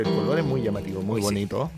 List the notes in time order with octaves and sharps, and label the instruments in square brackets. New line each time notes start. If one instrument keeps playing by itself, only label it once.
[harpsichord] D#3 E3 [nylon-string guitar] G3